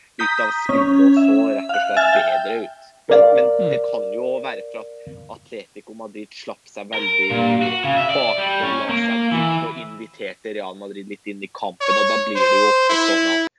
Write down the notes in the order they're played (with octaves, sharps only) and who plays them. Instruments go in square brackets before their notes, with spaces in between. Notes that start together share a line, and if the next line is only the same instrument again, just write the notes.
[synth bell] A#5 D#6 G6 B6
C#4
E5
F5 F#6
E5 G#5 F6 A6
G5
[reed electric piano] A#4 D5 F5
[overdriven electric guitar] A#4
A#2
F#4
C#3
E5
D5
G3
C#4
A#3
E3
[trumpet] C#5
C5
E4